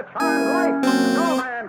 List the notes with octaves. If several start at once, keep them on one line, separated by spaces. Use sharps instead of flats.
G3 A#3 C#4 E4 G#5
F#3 A#3 C4 C5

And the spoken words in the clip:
a charmed life. No man